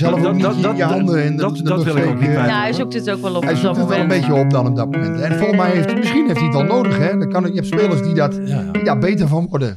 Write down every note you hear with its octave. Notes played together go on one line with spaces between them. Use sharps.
B2
C#3
B2
C#3
C#3
B2
C#3
B2
C#3
B2
D#3
C#3
B2
C#3
E3
E3
G3
G#3
G3
G3
A#3
B3
A#3
A#3
G3
G3
E3
G3
G#3